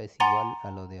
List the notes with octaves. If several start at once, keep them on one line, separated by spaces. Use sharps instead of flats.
F#5 G#5 A#5 C6 D6 A6